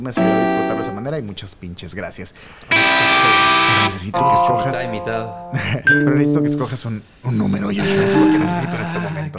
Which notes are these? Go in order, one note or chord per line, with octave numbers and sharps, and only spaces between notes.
F#3 B3 C#4 E4 G4
E4 G4
F3 B5
D3 G6
G3
D#4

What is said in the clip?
me has ayudado a disfrutar de esa manera y muchas pinches gracias. A usted, joven. Pero necesito que escojas. Mitad y mitad. pero necesito que escojas un, número, Eso es lo que necesito en este momento.